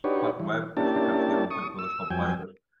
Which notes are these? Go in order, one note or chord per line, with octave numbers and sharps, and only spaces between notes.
D4 D#4 F#4 G4 B4 C#5
E3
A#3 C#4 D4 E4 G4 A5
C#6 D#6
E6
F2 F#3 G5 G#5